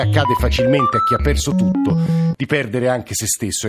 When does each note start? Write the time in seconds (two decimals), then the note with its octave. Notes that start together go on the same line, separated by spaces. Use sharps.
0.03 G#2
0.25 B5
0.40 C#2
0.59 C5
0.79 D6
0.94 E6
1.19 C#2
1.52 F#3
1.75 C#4
1.90 E3
2.08 E3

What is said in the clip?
accade facilmente a chi ha perso tutto di perdere anche se stesso.